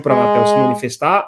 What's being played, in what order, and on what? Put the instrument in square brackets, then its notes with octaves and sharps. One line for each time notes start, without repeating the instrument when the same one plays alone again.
[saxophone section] G#3